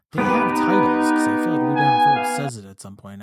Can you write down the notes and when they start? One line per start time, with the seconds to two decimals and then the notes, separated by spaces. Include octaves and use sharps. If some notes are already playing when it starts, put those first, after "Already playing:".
0.18 B3 D#4 G4 B4
1.76 G#5
2.16 F5